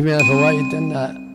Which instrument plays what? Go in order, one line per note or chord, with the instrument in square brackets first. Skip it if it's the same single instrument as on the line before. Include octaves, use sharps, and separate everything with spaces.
[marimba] G3 C4 [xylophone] D#7